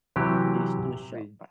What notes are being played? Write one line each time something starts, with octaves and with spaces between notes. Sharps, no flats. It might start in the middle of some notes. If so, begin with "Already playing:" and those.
C3 E3 F#3 G4